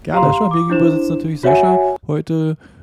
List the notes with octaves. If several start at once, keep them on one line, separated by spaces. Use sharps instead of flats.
G4 F5 A#5 C6
D6
D4 E4 C5 E7
F#4 C#5 E5 F#5 G#5